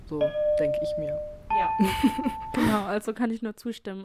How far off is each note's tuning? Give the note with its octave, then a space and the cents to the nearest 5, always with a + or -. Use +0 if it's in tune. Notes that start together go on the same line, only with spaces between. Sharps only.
D5 +40
A5 +5